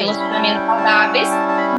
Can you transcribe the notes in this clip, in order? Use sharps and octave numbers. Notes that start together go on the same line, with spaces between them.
G3 C#4 E4 B5
B5
A5
G5
A5
F#5
G5
A5
A5
B5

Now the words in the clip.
relacionamentos saudáveis, uhum.